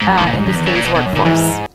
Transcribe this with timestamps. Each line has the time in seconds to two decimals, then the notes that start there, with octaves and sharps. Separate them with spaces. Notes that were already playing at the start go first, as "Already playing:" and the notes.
0.02 G#2
0.07 F#2 F#3
0.17 G#2 E3
0.27 A#2
0.34 G#2 D#3
0.46 F#2 D#3
0.55 E2
0.66 F#2
0.75 A#2
0.85 B2
0.95 B2
1.06 F#2
1.13 A#2 D#3
1.25 G#2 E3